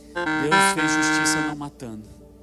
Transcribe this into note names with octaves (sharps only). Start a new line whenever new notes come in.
F3
D#3
G3
D#3